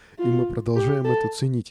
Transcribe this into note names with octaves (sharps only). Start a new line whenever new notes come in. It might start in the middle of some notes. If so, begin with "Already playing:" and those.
F4
G4
A4